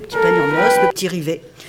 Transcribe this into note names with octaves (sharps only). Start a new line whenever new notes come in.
A4 A#4
B4 G5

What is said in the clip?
petits peignes en os, le petit rivet